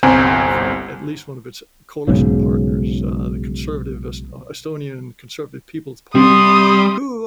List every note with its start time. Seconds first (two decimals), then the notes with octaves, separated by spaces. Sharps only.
0.03 G1 C2 C4 G#5 A#5
2.07 B1 G#2 C#3
6.15 C3 G3 C6 D#6